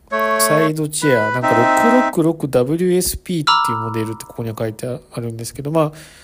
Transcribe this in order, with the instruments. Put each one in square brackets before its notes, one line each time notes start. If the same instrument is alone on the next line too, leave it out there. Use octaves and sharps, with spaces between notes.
[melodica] A3 C#5
B4 B5
C4 D#4 E5
[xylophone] A#5 B5 D6 E6 F6